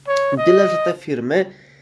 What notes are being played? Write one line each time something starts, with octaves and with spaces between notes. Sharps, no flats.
C#5
D#5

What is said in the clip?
Tyle, że te firmy